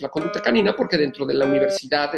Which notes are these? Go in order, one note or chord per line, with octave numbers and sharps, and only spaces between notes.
G3
G#3
G3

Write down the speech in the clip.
la conducta canina, porque dentro de la universidad,